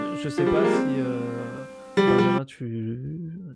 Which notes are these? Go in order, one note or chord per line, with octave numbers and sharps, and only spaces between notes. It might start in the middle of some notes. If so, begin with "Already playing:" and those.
Already playing: D4
F3
G3
G#3
A#3
C4
G3
F3
G3